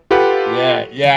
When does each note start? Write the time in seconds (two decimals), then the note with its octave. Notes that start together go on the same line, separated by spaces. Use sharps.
0.11 F4 G4 A4 B4 F#5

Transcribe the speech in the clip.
Yeah, yeah.